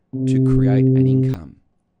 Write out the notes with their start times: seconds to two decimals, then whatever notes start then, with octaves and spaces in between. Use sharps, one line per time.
0.14 C3